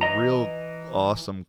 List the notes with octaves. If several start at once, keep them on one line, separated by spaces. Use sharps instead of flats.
E3 D#5 A#5